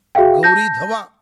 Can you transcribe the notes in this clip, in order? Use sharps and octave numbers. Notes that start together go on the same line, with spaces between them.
F#4 G#4 E5 F5 G5
A5 G6 A#6